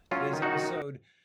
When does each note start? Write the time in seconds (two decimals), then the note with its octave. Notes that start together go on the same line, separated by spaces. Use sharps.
0.11 F#3 C#4 F4
0.33 D#3
0.42 D#4 F#4
0.53 D#3